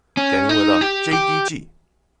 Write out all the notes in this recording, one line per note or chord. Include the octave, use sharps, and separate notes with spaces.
C#4
D#4
G4
G4